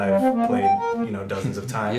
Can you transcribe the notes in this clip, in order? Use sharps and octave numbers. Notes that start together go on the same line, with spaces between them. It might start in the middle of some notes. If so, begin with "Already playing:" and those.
G3
C4
A#3
B3
G5
A#4
A#3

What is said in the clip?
I've played you know dozens of times.